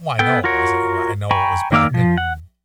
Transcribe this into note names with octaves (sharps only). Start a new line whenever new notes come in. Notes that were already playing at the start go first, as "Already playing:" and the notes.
B3 A4 G5
F4 F#4 A#4 C#5
G5 G#5 A#5 B5 C#6
D#3 A#3 D5 F5 E6
F3
F#5